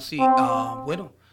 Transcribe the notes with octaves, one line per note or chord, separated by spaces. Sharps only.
C4